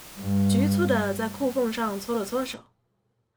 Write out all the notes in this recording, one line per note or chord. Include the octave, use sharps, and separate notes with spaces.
G2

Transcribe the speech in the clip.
局促的在裤缝上搓了搓手。